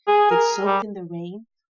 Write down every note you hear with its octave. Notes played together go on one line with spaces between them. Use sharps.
G#4
A#4
G3